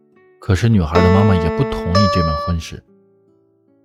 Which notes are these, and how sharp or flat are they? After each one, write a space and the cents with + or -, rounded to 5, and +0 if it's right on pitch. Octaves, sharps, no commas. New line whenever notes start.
A3 +10
D5 -25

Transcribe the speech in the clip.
可是女孩的妈妈也不同意这门婚事。